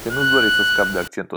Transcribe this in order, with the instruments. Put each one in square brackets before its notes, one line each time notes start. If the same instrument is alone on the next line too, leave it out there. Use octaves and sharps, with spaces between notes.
[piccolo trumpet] F#6